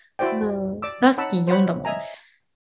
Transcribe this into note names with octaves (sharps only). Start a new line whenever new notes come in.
E4 F#4 C5 D5 G5
D5 D6 E6
D#4 C#5 F#5 A5 B5 E6
C5 C#5 F#5 B5
D#5 E5 G#5 A#5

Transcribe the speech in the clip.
うん、ダスキン読んだもんね